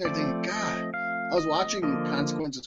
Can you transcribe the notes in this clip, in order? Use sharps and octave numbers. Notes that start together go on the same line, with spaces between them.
F3 A3 C4 D5
D#5
F5
D#5
D3 F3 A#3 D#5